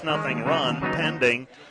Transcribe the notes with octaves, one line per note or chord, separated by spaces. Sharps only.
D#3 G#3
D#2
C#3 F#3 B3 D#4
D#2
C#3 F#3 B3 D#4
D#2